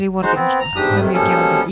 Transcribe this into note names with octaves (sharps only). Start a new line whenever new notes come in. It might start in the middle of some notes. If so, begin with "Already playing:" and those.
G#3 D#4 F#4 C5
B3 C4
A#5
E2 G#2 D4 G4 D#6
F2 C3 D#3
B2 F3 G3 A#3 C#4 A4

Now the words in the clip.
rewarding, sko, það það, er mjög gefandi.